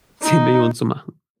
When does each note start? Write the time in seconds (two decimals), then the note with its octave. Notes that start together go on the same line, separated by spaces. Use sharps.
0.22 D#4